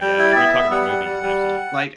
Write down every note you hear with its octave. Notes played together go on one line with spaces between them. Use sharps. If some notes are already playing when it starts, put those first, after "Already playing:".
G3 G5
E4
D5
B3 E5
B3
G3 F#5
G3
G3
G3